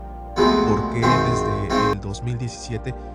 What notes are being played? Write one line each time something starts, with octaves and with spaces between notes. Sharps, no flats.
D2 C3 F3 G#3 B3
F#2 D#3 G#3 C4 F4
D#3 G#3 C4 F4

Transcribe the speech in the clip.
por qué desde el 2017.